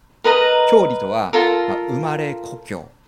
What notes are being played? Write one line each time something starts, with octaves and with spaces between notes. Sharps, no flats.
A#4 B4 D#5 A#5
F4 A4 A#4